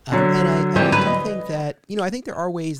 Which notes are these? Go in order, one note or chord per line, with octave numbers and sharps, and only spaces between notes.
D3 F#3
E3 G3 C4
B4
D#5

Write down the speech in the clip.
Um, and I and I do think that you know I think there are ways